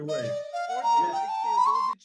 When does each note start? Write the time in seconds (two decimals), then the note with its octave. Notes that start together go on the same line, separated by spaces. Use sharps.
0.08 D#5
0.23 D5
0.53 F5
0.68 F#5
0.83 A#5
1.13 G5
1.28 A5
1.44 A#5
1.58 B5
1.66 C#6
1.73 C6